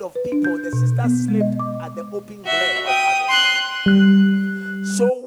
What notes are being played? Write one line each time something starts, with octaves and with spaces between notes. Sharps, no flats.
B4
D4
G6
B2
B3
G#3
D#5
D6
F#4 E5
G5 D#6
C6 F#6
G3 F#6